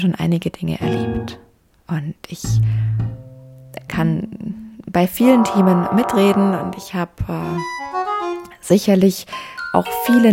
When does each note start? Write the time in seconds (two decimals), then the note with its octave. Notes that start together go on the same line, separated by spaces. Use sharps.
0.80 F2 A2 A#3 F#4 G#5
2.44 A1
2.99 C3
3.94 A3
5.20 A#2 C#3 F#3 G3
7.41 F4
7.57 B5
7.79 C#4
7.92 F#4
8.06 G#4
8.21 F4
9.33 C6
9.58 F6 F#6
9.85 G#4 A#4 F#5 A#5 E7
10.05 C5 D#5 C#6 G6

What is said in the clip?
schon einige Dinge erlebt und ich kann bei vielen Themen mitreden und ich habe äh, sicherlich auch viele